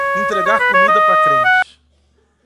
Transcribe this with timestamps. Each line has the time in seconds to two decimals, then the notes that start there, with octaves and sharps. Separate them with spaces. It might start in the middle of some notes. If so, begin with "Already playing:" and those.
Already playing: C#5
0.31 D#5
0.45 C#5
0.59 B4
0.74 C#5
0.88 D#5
1.44 F#5